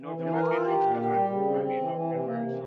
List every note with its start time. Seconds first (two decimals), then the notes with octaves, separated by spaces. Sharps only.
0.02 E3
0.18 E3
0.34 A#4
0.51 F4
0.66 G4
0.83 A#2
0.99 G4
1.14 G3
1.30 C#3
1.46 C4
1.62 C4
1.79 E3
1.94 E3
2.10 C3
2.26 A#3
2.43 C3